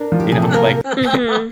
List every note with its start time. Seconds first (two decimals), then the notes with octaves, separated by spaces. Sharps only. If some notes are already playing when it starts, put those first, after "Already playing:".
Already playing: D4 A#4
0.12 F3
0.20 G4
0.32 C3 G#4
0.42 A4
0.54 A#3 A#4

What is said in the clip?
You know, like mm-hmm.